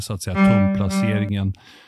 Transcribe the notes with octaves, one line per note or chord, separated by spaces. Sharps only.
G3
G3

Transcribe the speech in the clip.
så att säga, tumplaceringen.